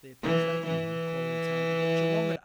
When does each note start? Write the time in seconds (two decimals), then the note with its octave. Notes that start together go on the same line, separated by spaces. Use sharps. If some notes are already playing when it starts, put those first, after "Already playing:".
0.23 E3
0.67 E3